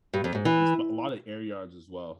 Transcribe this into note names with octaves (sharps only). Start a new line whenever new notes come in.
G2
F2
G#2
E3